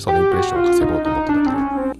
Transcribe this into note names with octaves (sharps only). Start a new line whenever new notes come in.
G4
F#4
F4
D#4
D#4
D4
C4
C#4
C4